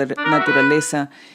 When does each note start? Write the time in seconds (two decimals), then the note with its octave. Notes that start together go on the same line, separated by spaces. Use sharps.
0.18 D4
0.25 A#4
0.32 E5
0.39 F#4
0.46 B4